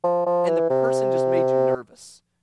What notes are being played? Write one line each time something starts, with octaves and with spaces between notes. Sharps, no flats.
F3
F3
E3
C3